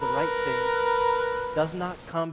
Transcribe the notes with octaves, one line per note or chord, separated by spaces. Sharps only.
A#4 B4